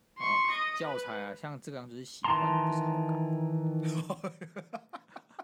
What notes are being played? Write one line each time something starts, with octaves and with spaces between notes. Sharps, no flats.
C6 C#6
D#5
B4
D#3 E3 A5 A#5 C6